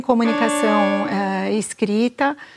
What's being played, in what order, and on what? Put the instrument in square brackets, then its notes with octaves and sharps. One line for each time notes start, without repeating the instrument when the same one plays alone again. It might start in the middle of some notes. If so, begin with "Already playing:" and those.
[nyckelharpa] D4 C#5